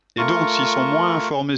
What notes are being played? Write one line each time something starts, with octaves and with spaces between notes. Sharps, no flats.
A3 F4 A#4 C#6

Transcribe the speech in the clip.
Et donc, s'ils sont moins informés